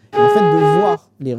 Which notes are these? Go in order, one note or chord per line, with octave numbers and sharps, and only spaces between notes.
G#4
G#4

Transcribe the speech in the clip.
Et en fait, de voir